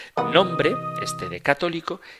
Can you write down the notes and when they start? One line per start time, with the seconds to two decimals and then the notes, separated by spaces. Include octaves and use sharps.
0.17 C3 E3 A#3 B4 D#5 F#5 D#6